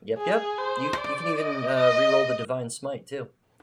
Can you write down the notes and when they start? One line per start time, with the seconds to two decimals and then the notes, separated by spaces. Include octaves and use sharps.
0.18 G#4
0.58 C5
0.98 D5
1.37 D#5
1.77 D#5